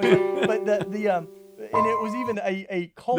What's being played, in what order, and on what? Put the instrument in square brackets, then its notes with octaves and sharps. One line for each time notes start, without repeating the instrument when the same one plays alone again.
[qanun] G3 [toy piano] F#4
[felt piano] D#5 B5 C6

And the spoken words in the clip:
Like, but the the um, and it was even a a cult.